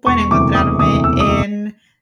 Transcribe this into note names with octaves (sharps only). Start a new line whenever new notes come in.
E1 C#6
D2 C3 E3 D6
E1 D#6
D2 C3 E3 D#6
E1 E6
D#6
C3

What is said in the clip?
pueden encontrarme en...